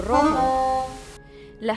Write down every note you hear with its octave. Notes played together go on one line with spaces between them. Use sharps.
D4
D#4
C4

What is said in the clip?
rojo. La